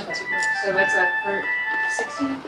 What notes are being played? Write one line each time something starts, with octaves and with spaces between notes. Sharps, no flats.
B5
A5
G5
A5
A5
A5
B5
A5
A5
D5
E5